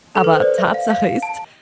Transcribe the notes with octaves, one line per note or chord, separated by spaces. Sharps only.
A4
B4
C5
D5
E5
F5
F5
A5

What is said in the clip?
Aber Tatsache ist,